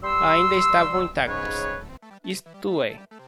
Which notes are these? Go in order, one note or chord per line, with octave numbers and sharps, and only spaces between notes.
G3 C6 E6
G#2 C#3 G#4 B4 C#5